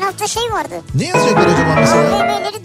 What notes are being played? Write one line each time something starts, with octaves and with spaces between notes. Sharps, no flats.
E3 G#3 B4 D#7
F#1 E3 A3 F4 G#4 D#6
F2 A#6
A#2 A#3 C#5 E5 D7
A4 D5 E5
E5 F5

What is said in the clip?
hafta şey vardı. ne yazacaklar acaba mesela? AVM'leri